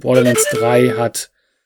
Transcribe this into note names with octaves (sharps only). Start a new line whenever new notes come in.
A#4
D#5
A4
D5
A4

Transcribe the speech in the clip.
Borderlands 3 hat